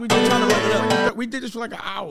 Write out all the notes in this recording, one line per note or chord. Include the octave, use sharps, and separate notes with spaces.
G3 B3 A4
B4
A2 A4
G3 B3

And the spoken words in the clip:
we I'm trying to roll like it up. 20, 30 we did this for like an hour.